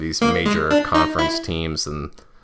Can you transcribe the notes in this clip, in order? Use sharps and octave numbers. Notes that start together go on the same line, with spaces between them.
A#3
G#3
D4
D#4
E4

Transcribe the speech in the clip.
these major conference teams and